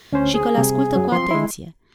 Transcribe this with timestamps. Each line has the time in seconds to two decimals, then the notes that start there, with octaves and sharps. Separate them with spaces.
0.12 D2 C#4 C5
0.34 G#4
0.55 C3 G3
0.96 F#2 F#3
1.12 F3 C4 C6
1.31 G#3 E4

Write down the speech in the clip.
și că le ascultă cu atenție,